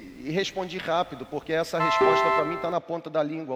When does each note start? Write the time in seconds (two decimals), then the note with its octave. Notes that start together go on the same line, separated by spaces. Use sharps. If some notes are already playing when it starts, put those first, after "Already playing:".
1.80 E5 A5 C6
2.01 G4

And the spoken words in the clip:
e, respondi rápido, porque essa resposta para mim está na ponta da língua.